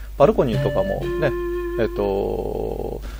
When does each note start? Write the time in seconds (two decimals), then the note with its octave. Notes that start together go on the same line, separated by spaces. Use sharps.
0.22 B3 D4
0.53 C#3 D5
1.01 F3 F4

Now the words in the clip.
バルコニーとかもね、えっと、